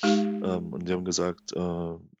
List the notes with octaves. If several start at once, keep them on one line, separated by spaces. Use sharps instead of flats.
G#3 D#4 G4 F5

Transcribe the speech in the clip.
Ähm, und die haben gesagt, äh,